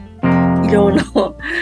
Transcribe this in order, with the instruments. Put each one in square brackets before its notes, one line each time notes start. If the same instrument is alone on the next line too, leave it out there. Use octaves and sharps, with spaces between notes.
[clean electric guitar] F2 C3 F3 A#3